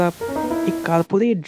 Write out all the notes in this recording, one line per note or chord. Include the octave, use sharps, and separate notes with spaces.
A#4
C#4
D#4
B3
E4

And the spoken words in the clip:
आप एक कारपोरेट